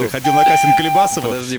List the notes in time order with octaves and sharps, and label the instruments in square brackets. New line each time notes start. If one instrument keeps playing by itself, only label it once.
[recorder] G5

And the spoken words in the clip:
Ты ходил на кастинг к Алибасову? Подожди,